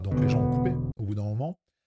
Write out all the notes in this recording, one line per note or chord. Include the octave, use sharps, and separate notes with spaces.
E1 B2 D3 B3